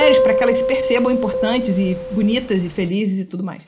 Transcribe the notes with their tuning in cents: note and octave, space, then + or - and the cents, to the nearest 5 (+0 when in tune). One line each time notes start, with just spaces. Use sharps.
C5 -5
C5 -25